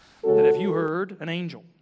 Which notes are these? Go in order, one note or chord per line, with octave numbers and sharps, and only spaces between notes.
C#3 G#3 C#4 F#4 A4